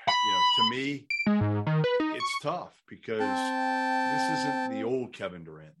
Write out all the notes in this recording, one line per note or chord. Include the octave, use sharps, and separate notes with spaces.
B5
D7
G#3
G#2
D#3
B4
D#4
C#6
C4 G5 A5